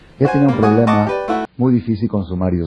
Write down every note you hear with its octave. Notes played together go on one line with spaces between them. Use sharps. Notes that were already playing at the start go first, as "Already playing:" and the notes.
F#4 C5 G#5
G3 A#3
G#2 F#4 G#5 D#6
D#5 F#5 A5 C#6 D6
G4 B4 D5
A3 E4 F#4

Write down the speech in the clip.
Ella tenía un problema muy difícil con su marido.